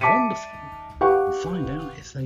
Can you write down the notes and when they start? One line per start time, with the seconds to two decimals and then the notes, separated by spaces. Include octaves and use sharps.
0.01 E5 A5 D6 B6 C#7 D#7
1.01 G4 B4 F5 F#5 C#6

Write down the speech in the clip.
wonderful and find out if they